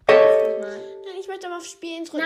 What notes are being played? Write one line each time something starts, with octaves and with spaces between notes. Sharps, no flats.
G4 A4 C#5 D#5